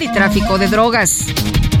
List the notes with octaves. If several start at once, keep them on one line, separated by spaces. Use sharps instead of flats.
A#3
G#3
G#3
A#3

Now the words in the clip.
y tráfico de drogas.